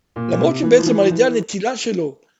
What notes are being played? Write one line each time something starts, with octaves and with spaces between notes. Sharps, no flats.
A#2
A#2
C3
E3
F3
E3
F3
E3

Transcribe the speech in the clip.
למרות שבעצם על ידי הנטילה שלו,